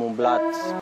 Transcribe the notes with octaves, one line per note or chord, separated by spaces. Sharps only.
E4 D#5
F#3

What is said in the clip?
umblat